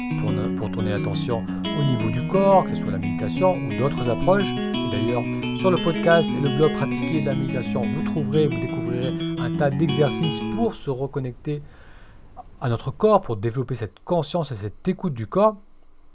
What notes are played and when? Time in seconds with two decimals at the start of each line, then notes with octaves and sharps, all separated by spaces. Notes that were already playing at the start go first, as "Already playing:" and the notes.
Already playing: B3
0.11 D#3
0.28 F#3 C#4
0.44 F#2
0.63 F#2
0.79 F#3
0.97 D#3
1.14 F#2
1.30 F#2
1.48 F#2
1.65 G#3 E4
1.83 E2
2.00 E2 D#4
2.16 D#3
2.34 G#3 C#4
2.51 G#3
2.68 E2
2.86 E2
3.03 E2 B3
3.20 E2
3.37 C#3 C#4
3.54 C#3
3.70 G#3 D#4
3.89 E2
3.97 F#4
4.05 E2 E4
4.22 C#3
4.40 B2 F#4
4.57 G#3
4.74 B2 E4
4.92 B2
5.08 B2 D#4
5.25 B2
5.42 B2 A4
5.60 B2
5.77 G#3 A4
5.88 D#4
5.94 G#3 E4
6.03 F#4
6.11 G#3 G#4
6.28 B2
6.45 G#3 F#4
6.63 G#3
6.80 B2
6.91 B3
6.97 B2
7.02 C#4
7.14 G#2 D#4
7.32 E3
7.48 G#2 C#4
7.65 G#2
7.83 G#3 B3
8.00 G#2
8.17 G#2
8.34 E3
8.51 F#2 E4
8.69 E3
8.86 F#2
9.03 E3
9.20 E3
9.38 E3
9.54 F#2
9.72 F#2
9.89 A2 F#4
10.06 A2
10.23 A2 G#4
10.41 A2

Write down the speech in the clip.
pour, pour tourner l'attention au niveau du corps, que ce soit la méditation ou d'autres approches. Et d'ailleurs, sur le podcast et le blog Pratiquer la méditation, vous trouverez, vous découvrirez un tas d'exercices pour se reconnecter à notre corps, pour développer cette conscience et cette écoute du corps.